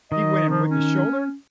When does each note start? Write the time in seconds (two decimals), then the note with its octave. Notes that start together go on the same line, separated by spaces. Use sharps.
0.12 D#3 D#5
0.49 F3
0.71 C#4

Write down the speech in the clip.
He went in with the shoulder.